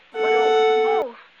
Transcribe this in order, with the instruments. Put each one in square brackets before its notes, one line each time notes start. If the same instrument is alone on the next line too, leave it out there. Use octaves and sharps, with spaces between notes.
[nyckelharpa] A4 F#5